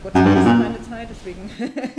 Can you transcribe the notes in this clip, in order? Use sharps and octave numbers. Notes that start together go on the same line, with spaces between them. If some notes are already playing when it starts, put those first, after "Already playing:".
F#2
G2
F#2
A#2